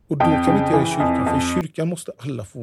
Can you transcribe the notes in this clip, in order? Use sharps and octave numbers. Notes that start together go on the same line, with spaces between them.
F2 G5
C#3
E3
F2
F2